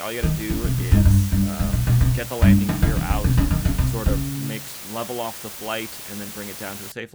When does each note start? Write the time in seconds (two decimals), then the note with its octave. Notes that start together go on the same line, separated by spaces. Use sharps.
0.23 D#3
0.50 C#3
0.64 C3
0.78 A#2
0.92 G#2
1.05 G2
1.32 G2
1.60 G#2
1.73 A#2
1.87 A#2
2.01 C3
2.42 G2
2.69 D#3
2.82 C#3
2.96 D#3
3.10 C#3
3.24 C3
3.37 C#3
3.51 D#3
3.65 C#3
3.78 C3
4.06 C#3